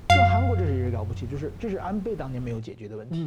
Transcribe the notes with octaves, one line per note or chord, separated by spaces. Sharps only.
F#2 F5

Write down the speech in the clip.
跟韩国这是也是了不起，就是这是安倍当年没有解决的问题。